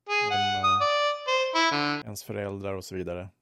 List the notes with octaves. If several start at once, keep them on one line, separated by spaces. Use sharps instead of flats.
G#4
F#5
D#6
D5
C5
E4
D3